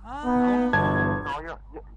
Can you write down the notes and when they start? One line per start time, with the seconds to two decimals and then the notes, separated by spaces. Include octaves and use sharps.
0.24 B3
0.73 G1 E2 B2 A5 G#6